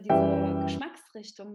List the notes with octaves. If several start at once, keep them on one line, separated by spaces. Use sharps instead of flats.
F#2 E3 G3 E5 G5